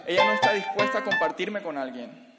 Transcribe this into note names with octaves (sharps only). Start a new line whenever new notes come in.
C5 A5
G5 A5
C4
A5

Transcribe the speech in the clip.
Ella no está dispuesta a compartirme con alguien.